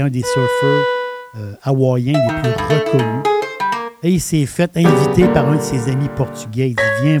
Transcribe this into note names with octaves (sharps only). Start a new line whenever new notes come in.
B4
E5
D#3
A3
G2
A3
E4
G#2
G#4
C5
G3
A#3
C#3 F#3 B3 D4 G4
A#2 D3 G3 A#3
C#5 G#6 A#6 B6